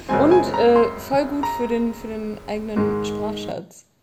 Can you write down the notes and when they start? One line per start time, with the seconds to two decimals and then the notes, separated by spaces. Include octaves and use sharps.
0.09 F#2 C#3 G#3 C4 G#5
0.31 G#5
0.54 A#5
0.76 C6
1.43 A#5
2.76 G#2 D#3 G#3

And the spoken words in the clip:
Und äh, voll gut für den, für den eigenen Sprachschatz.